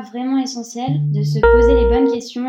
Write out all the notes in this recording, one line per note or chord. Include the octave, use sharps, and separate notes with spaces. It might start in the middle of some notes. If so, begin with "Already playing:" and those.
D3
A#1 A#4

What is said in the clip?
vraiment essentiel de se poser les bonnes questions